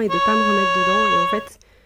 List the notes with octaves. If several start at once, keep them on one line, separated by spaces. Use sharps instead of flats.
C#5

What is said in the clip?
et de pas me remettre dedans. Et en fait,